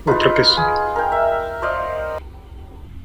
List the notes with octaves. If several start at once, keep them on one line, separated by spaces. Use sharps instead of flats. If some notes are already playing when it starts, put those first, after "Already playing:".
D#4 F4 B4
G#4
A#4 G5
E5
C5 D5 D#5 F5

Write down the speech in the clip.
Outra pessoa.